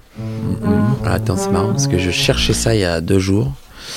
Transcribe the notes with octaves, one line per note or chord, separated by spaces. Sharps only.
A2
G#3
A2
G3
C#3
A#1